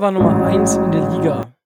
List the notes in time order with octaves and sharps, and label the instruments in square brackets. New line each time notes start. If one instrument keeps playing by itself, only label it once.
[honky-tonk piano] A1 G#2 F#3